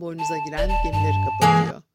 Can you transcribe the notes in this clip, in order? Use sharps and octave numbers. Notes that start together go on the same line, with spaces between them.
A5
D#1 D5
A5
G2 A5
E3 G#3 A#3 G#4